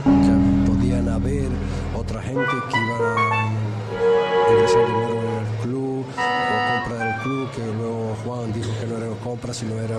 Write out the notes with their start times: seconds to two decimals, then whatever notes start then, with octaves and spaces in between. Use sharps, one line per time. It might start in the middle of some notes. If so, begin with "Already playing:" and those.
0.06 E1 G3 C#4
2.36 B4
2.48 D6
2.74 B5
3.00 A#4
3.17 C#6
3.31 A5
3.88 F#3 A#4 G#5 B5
6.17 B3 A#5 B5 E6
7.00 G5
7.19 D6